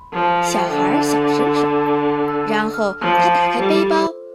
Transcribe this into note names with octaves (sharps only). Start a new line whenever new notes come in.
F3
D3
F3
G3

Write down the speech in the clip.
小孩小声说，然后他打开背包，